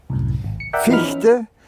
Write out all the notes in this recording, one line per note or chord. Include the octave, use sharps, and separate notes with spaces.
C2 F#2 A2
G#1
C#7
A#4 D5 E5 F#5 G5
E3 F3 B3 D#4 B5 F6
C#4